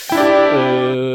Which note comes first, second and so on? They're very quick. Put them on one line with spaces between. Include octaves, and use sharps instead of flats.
G5 E4 D4 D5 G4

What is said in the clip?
Yy,